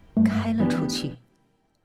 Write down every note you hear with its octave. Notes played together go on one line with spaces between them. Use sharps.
G2 A3
E3 B3 D4 G4